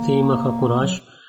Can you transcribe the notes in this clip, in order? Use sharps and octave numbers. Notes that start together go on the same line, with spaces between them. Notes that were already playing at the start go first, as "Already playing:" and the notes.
Already playing: A#3
F#3